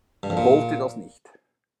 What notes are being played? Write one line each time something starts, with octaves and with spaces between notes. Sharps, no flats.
G2
F2
A#2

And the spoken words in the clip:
wollte das nicht.